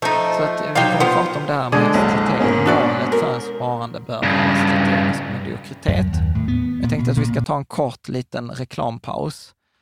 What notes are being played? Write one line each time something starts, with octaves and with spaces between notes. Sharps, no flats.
F3 A3 D#4
C3 F#3 D#4 F5 G5
B3 F4 C5
D3 G#3 G#4 D5 A5
A#1 E2 F#3
G#2 B2 A#3 C#4 A#4
D4 F#4 D5
A#4
G2 C#3
F#2
D#2
A2
B3
A#2
B2
A#2